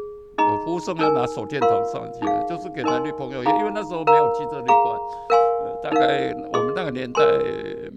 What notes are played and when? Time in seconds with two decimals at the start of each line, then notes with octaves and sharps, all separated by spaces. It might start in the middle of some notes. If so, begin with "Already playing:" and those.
Already playing: G#4
0.38 D#4 G#4 D#5 A#5
0.99 D#4 A#4 G#5
1.61 F4 A#4 F5 C6
2.22 D#4 G#4 F5
2.84 D#4 A#4 D#5 G#5 C6
3.46 D#4 G#4 F5 A#5
4.07 A#4 F5 A#5
4.68 G#4 F5 A#5
5.30 A#4 F5 G#5 C6
5.92 D#4 A#4 F5
6.54 G#4 D#5 C6
7.15 A#4 G#5 C6